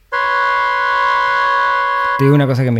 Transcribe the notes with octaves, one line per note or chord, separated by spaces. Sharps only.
B4 C#5 C6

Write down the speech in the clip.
Te digo una cosa que me